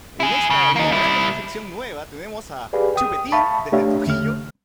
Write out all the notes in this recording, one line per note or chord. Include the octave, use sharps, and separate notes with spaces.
E4 G#4
C#3
A#3 D#4
G3 E4
G4 G#4 B4 D5 F5
G5 D#6
E5 F5 A5 B5 C#6
A3 D4 G4 C#5 E5 F5
E2 D3 A3 F6